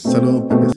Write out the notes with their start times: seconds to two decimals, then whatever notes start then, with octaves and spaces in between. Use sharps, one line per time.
0.04 B2 A3 C4
0.50 B2 A3 C4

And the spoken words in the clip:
Saludos a Don Pepe.